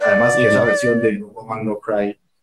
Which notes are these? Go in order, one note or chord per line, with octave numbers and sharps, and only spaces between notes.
D5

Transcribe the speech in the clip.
Además que esa versión de No Woman No Cry